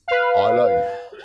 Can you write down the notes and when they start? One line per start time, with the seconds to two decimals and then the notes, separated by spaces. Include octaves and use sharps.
0.08 B4 F5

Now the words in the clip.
ah